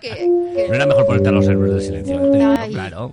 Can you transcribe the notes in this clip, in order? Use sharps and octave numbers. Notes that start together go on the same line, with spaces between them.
F4
C#5
G2
C#4